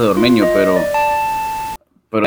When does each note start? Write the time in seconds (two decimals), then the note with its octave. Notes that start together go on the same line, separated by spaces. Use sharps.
0.17 F4
0.42 D#5
0.76 D5
0.94 A5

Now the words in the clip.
de Ormeño, pero, pero